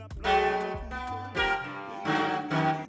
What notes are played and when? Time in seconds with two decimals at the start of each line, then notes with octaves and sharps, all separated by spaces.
0.24 F#3 G#3 A3
0.91 B3
1.35 F3 G4 A#4
1.64 G2
2.05 G2 D3 F#3
2.51 F2 D#3